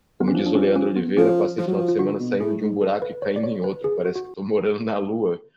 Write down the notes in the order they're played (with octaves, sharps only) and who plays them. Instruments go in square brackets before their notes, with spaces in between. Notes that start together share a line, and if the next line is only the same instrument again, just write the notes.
[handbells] B3
[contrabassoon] D3 [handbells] C#4
[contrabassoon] F3 [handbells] D4
[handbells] D4
C#4
C#4
B3
[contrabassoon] F3 [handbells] C#4
[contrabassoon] F3 [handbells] F4
[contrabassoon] F#3
F3
[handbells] F4
[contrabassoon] D3 [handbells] F#4
[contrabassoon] B2
[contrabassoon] A2 [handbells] G#4
[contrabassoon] G#2
[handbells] A4
B4
C#5
D5
C#5
B4
G#4
F#4
F#4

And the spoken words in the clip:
como diz o Leandro Oliveira, passei final de semana saindo de um buraco e caindo em outro, parece que estou morando na Lua.